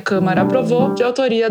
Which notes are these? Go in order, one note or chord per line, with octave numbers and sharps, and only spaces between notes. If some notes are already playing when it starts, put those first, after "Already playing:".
E3
G3 D4 G4
E3
G3 D4 G4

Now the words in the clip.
Câmara aprovou, de autoria